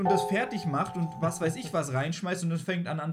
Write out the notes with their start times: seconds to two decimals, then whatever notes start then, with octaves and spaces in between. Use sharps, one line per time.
0.05 G#4 C5 F#5 G5 A5